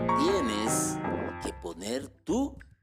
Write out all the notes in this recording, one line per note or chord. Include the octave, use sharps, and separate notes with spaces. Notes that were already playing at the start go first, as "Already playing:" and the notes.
Already playing: A#2 F3 G#3
A#5 C#6
F2
C3 D#3 F#3
F2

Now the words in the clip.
tienes que poner tu